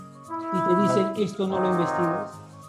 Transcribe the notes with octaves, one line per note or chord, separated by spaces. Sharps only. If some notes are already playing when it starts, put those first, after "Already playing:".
E4
C3 D#3 F#3 C4 D#4 F4